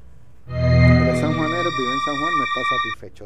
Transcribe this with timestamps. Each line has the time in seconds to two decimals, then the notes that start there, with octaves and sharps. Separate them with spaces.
0.44 E2 B2 D#5 C7
1.06 D6 A#6